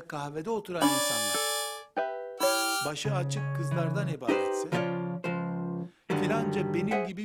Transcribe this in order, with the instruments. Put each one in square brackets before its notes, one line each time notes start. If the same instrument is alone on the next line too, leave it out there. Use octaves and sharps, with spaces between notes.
[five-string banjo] C#4 D4 B5 [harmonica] D5 G#5
[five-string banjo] A4
G4 B4 E5
[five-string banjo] E4 C#5 [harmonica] G4 G5 F6
[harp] C#3
C#4
E3
[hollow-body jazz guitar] D#4 G4 B4 C5
C#3 F3 E4 F4 C#5 D5
C#2 F3 C5
G2 D3 D#3 F#3 G3
G#4 C5 E5 F#5